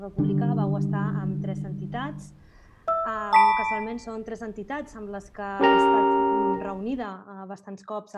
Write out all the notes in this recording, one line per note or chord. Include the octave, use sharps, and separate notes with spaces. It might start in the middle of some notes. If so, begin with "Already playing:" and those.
D3 D#3 G3 D4
E5 E6
A5 B5 C#6 D#6 B6 D7
C#4 G4 A#4 A#5